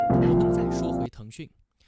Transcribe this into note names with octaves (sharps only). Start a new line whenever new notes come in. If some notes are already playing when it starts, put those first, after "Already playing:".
Already playing: F5
C2 A#2 F3